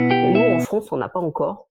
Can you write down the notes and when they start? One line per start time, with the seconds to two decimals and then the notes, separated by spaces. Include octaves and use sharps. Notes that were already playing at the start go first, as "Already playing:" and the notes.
Already playing: B2 B3 E4
0.11 G4 G5
0.35 E4 E5